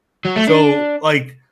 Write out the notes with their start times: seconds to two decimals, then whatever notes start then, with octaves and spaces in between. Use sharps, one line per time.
0.25 F#3
0.36 A3
0.47 D4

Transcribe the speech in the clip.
So like